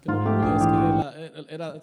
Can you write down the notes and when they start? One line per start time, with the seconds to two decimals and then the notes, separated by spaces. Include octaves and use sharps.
0.08 G#2 F4
0.25 A3 G4
0.42 A#1 G#4
0.60 E3 G4
0.78 F#4